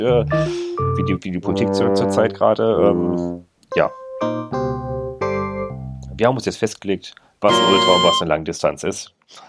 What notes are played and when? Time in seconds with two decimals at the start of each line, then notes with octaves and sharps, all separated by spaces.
0.09 D#2 D3
0.31 C2 D#3 E4 D#5 D6 A6
0.46 F4
0.78 F#2 C3 A4 D6
1.45 G2
2.74 F2
3.72 C5
4.21 A#2 D#4 C5 D6
4.51 C#2 B2 G4 C5
5.21 G1 G3 A4 C5 D6 C7
5.70 C2
7.49 A#2 F#3 A#3 C6